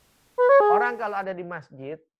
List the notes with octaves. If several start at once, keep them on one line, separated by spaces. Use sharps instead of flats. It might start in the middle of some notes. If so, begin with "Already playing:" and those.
B4
C#5
G#4